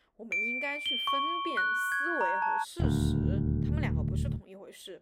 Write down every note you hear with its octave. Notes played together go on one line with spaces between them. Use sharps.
D7
G7
C#6
F#6
G#6
A#5
A5
D#1 D2